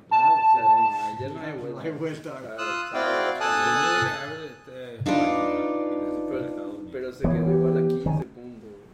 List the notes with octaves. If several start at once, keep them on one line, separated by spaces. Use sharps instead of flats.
A5
F4 D#6 E6 F#6
C4 E4 F#4 D5 F5 G5
A4 G#5 A5 D#6 F#6
D4 D#4 F4 B4 D5
E3 B3 C#5
G4
D#3 G#5